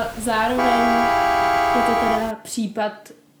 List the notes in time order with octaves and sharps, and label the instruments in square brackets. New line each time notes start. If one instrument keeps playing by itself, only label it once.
[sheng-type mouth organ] E4 G4 G#4 F5 B5 C#6